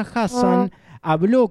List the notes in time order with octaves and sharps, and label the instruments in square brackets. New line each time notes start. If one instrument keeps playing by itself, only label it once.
[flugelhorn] B3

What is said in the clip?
Hassan habló